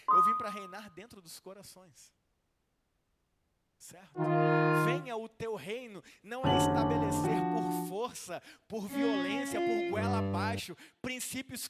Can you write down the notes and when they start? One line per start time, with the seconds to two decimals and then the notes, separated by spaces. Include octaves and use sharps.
0.08 C6 D#6
4.17 D#3 F4
6.44 F#1 D#2 C#4 D4 F#4 A5 F#7
7.24 F3 F#4
8.91 C#4
9.50 F4
9.94 G2